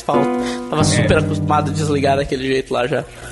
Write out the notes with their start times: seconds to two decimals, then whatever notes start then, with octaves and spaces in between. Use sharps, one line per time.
0.14 B3 F4
0.80 G2 D3 D#3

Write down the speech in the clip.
falta. Tava é. super é. acostumado a desligar daquele jeito lá já.